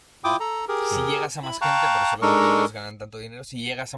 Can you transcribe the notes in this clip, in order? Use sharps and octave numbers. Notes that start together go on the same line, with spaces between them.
E4 F4 G5 D6 D#6
A4 A#5
G4 G#4 A#4
E4 B5
F5 G5 A5 A#5 C#6 F#6
G#3 D4 D#4 A4 A#4 C#6